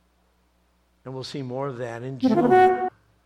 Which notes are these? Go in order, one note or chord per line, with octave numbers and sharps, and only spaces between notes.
C4
A3
F4
B3
F#4